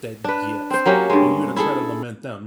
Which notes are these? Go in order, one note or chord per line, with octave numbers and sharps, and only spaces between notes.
D4 B4
C4 C5
F#3 A#3 C#4 G4
G2 G#3
E4 G#4 A4